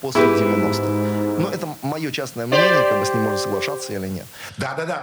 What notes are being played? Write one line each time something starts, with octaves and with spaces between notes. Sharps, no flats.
G#2 B3 D4 E4 F4 G4 G#4 B4
G4 C5 D5